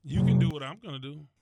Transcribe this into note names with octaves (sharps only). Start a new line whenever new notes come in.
F2 C3 F#3